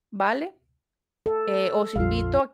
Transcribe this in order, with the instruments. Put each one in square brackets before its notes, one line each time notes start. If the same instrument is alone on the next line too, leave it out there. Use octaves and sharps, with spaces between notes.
[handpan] A4
[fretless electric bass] A#1 F2 [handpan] F4 F5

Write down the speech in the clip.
¿vale? Eh, os invito a